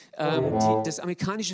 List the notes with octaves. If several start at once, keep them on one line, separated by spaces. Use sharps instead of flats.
E3
C3
F2
A2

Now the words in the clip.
ähm, die, das amerikanische